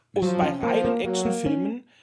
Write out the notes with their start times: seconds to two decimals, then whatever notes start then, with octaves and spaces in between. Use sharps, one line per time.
0.22 F3 F#3
0.42 C#4
0.63 F3 A#3
0.85 A#3
1.05 F#3 A#3
1.25 A#3
1.46 C#4